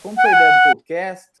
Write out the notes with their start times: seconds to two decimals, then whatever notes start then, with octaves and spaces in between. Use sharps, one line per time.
0.17 F#5
0.26 G#5
0.33 F#5